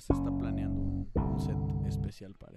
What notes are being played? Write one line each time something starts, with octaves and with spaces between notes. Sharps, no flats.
F#1 C#4
G1 C2 D3